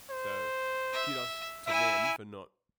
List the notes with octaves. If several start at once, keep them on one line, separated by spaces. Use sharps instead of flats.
C5
E5
E4 E5 G#5